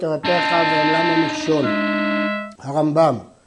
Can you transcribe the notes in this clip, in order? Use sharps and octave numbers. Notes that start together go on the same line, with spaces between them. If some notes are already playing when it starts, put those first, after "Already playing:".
C4 D4 D#4 A5
G#3 E5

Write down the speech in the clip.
תורתך ואין למה מכשול. הרמב"ם,